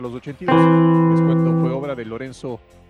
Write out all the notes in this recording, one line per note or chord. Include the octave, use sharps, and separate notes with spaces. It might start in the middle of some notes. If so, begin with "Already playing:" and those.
E3 C4